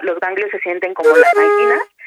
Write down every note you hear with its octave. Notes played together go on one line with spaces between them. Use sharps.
A#4
B4
F5
G#4